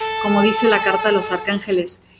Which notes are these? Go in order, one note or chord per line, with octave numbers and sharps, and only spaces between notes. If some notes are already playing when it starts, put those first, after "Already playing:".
Already playing: A4